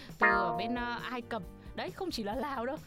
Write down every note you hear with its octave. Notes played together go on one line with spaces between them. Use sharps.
A#3 F4 D#5